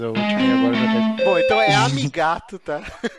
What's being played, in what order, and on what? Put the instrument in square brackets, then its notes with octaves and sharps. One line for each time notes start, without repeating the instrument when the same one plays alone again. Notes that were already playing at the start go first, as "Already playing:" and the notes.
[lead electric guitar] G#3
C4
A3
C5
G5